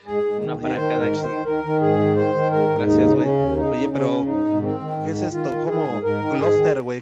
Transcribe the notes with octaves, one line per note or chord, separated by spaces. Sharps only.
G#2 G#4
G#2
D#3
D#3
D#3 C5
G#2
A#4
D#3
C5
D#3
D#3 A#4
D#3
G#2 G#4
D#3
D#3 C5
D#3
G#2 A#4
G#2
D#2 D#4
C#3
D#4
C#3 C#4
D#2
C#3 D#4
C#3
C#3 C#4
C#3
G#2 D#4
G#2
D#3 C4
D#3
G#2
D#3
D#3 F4
D#3
D#3 G#4
G#2
G#2 A#4
D#3
G#2 G#4
D#3